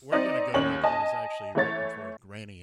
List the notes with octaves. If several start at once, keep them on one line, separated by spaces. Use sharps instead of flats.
C4 D#4 D5 D#5
D#2 C#4 F#7
D#5 G#5 A5
E3 A3 C#5 A6